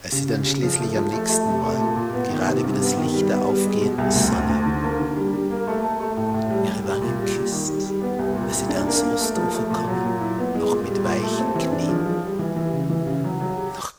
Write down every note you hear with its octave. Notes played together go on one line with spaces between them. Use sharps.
C#3
C#3
C#3
F3
A3
F3
A3
A3
C3
A3
A#2
A#2
B3
D#3
C3
G2
B3
D#3
G3
B3
G3
G#3
B2
C2
D2
D2
D2
D3
A#3
D3
G3
G3
A#3
A3
A3
A3
A2
A2
G3
C2
G3
A#2
G3
G3
D#3
G3
G3
B3
C2
A#2
C2
D4
A#3
A#3
A3
F3
A3
A#2
F#3
A#2
E4
B3
G#3
A#2
G3
A#2
A3
C4
E3
D4
F3
F3
G3
E3
E3
C#3
E3
C#3
F#3
F#3
G4